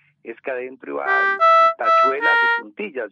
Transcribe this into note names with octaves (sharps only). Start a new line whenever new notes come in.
G4
E5
E5
A#4